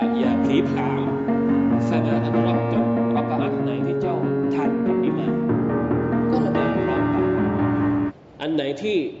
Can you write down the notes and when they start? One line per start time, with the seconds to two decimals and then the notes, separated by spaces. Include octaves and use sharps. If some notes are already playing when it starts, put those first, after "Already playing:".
0.02 A#3
0.23 F#2
0.44 C#3
0.65 C#3
0.86 C#3
1.07 C#3
1.28 A#3
1.49 F#2
1.70 A#2
1.91 A#2
2.11 A#2
2.33 A#2
2.54 A#3
2.75 A#2
2.97 A#3
3.17 A#3
3.38 C#3
3.59 C#3
3.81 C#3
4.02 F#3
4.23 C#3
4.43 C#3
4.65 A#3
4.86 F#3
5.06 D#3
5.27 A#3
5.49 E1
5.69 E2
5.91 E1
6.12 A#3
6.32 D#3
6.55 E2
6.75 F#3
6.96 A#1
7.17 F#3
7.38 G#2
7.59 A#1
7.81 A#1